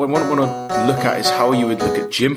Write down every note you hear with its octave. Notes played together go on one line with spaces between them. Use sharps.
F#3 D4 F#4
B2
F#3 D4 F#4
B2
F#3 D4 F#4
A#2
G#3 B3